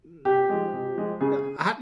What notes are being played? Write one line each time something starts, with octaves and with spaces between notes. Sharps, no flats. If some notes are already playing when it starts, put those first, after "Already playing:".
C3 G4
F3 G#3
C3
F3 G#3
C#3 G#4